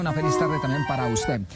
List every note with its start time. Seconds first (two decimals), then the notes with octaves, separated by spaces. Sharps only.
0.08 D#4
0.22 F#4
0.35 C6
0.49 B5
0.62 G6
0.73 A#5
0.86 G5
1.01 A4
1.21 F#5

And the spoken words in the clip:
Una feliz tarde también para usted.